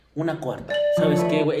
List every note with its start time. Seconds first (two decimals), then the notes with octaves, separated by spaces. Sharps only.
0.70 D5 F#7
0.97 F3 C#5
1.16 A3 E4 B4